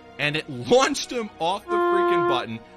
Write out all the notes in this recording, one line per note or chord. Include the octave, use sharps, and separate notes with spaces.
F4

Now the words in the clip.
and it launched him off the freaking button,